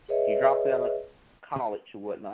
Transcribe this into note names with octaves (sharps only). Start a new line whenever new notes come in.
G#4 B4 C#5 D#5 E5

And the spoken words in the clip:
He dropped out of college or whatnot.